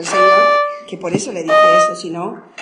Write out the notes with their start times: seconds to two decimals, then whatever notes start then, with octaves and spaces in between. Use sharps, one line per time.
0.14 D5
1.49 D#5